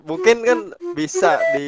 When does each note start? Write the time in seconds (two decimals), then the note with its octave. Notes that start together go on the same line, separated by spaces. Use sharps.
0.16 F#4
0.48 E4
0.81 F4
1.14 F#4
1.22 G4
1.30 C#5
1.38 E5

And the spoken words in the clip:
Mungkin kan bisa di